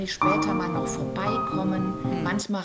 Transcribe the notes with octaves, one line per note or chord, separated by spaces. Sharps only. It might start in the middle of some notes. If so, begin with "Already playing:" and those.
D#3 D6
A#3
C3
C3
C3 D#6
D#3
C3
C3